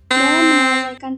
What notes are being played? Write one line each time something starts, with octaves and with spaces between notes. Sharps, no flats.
C4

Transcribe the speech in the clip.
dalam menyelesaikan